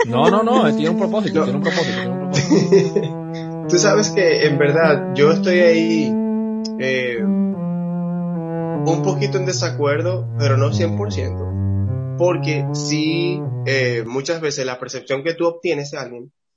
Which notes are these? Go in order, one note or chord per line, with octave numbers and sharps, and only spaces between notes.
A#3
A3
A3
G3
F#3
F3
E3
D#3
E3
E3
F#3
G3
A3
G3
F3
E3
D3
C#3
B2
A#2
A#2
G#2
F#2
G2
C3
C#3
D3
D3
B2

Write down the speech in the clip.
No, no, no, tiene un propósito, No. tiene un propósito, tiene un propósito. Tú sabes que en verdad yo estoy ahí eh, un poquito en desacuerdo, pero no 100%, porque sí, eh, muchas veces la percepción que tú obtienes de alguien